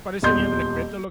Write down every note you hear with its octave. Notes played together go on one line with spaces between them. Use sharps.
D#1 E2 D#5 C6 G6